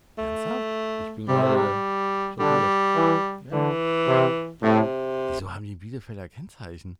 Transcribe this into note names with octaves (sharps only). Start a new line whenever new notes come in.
A3
C3 G3
A3
G3
D3 G3
E3
D3 E3
C3
A2 C3